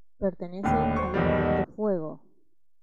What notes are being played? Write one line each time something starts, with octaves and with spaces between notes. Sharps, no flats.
D#1 D#2 A2 D3
C5 C#6
B1 E2 B2 D#3 G3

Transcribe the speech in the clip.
pertenece al elemento fuego